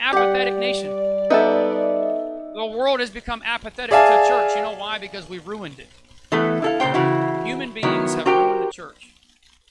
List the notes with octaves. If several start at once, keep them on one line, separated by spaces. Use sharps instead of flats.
G3 G4 D5 F#5
B3 D#4 A4 D#5 E5
G#4 D5 E5 F5 G#5 A5
E3 A3 B3 A4
E4 A4 F5
A#2 C#3 C5 G5
C#3 E3 E4 F#4
D#3 F#3 B3 E4
F#4 G4 A#4 C5 G5